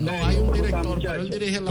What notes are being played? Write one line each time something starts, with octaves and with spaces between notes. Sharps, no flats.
B1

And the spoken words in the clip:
No, hay un director, pero él dirige la.